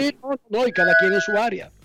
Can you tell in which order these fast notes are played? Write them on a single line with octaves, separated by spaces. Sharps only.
G#6 F#6 E5